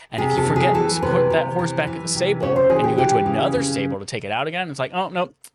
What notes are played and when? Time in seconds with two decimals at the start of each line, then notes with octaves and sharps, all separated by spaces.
0.18 C3 G#4
0.38 A4
0.47 E3
0.56 G#4
0.74 E3 A4
1.02 C3 B4
1.30 C3
1.59 E3
1.87 E3
2.14 C3
2.42 C#3 C#5
2.56 C5
2.70 E3 G#4
2.84 G4
2.98 E3 G4
3.26 C#3
3.55 C#3